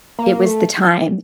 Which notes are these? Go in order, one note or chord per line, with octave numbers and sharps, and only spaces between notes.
A#3
A3